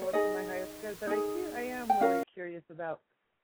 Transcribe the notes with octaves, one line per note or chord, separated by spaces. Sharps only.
C#5
D#4 G#4 D#5
D#4 G#4
G5
C#4 F4 A#4 F5